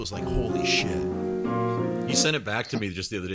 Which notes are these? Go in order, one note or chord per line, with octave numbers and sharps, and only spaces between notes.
F2 C3 F#3
C3 F#3 C#4 F4 G#4
F2 C#3 F#3
D#3 F#3 A#3
A#2 F#3 A#3
G#2 F3 A#3 F4 A#4
F3 A#3 C#4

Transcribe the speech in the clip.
was like, "Holy shit!" He sent it back to me just the other day.